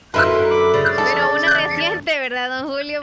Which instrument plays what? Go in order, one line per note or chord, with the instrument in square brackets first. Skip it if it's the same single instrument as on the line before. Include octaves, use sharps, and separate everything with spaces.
[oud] F#2 D3 F4 [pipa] E4 B4 [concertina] A#4 C6 F#6
[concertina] B5 D6
[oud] C#3 [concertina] D5
[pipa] A4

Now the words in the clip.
sí, Pero una reciente, ¿verdad, don Julio?